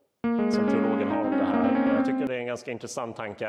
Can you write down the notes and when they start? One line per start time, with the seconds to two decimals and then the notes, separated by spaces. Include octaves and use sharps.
0.24 A#3
0.39 G#3
0.53 G#3
0.68 C#4
1.10 D#4
1.24 C4
1.32 C#4
1.54 A#3
1.64 C4
1.75 C#4
1.87 C#4
1.97 C4